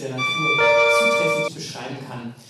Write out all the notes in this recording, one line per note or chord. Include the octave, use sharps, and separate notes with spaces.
D6
A#4 D5